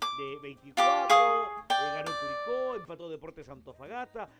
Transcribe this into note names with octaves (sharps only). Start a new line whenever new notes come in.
D6
F4 G4 D6
G#4 F5 C#6 D#6
D5 G5
D5